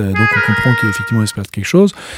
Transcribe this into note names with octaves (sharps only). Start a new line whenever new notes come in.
G#4
B4
A#4